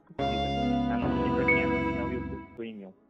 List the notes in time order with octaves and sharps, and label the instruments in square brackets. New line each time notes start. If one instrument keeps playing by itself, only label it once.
[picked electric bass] C#2 C#3 [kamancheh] F5
[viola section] B3
[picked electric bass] C#2 F#2 C3 [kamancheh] E4
[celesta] C#7